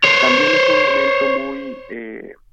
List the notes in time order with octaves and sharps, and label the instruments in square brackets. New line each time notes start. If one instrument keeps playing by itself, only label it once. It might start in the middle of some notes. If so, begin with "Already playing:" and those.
[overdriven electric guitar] C5 C#5